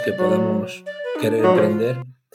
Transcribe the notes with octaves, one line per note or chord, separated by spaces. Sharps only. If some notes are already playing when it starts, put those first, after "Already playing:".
Already playing: D5
F#3
D5
B4
D#4
D4
D#4
F#3
F3 F4